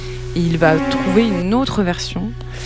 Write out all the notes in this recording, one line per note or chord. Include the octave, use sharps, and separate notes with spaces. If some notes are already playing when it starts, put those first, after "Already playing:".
C4 C#4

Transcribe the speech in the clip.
Il va trouver une autre version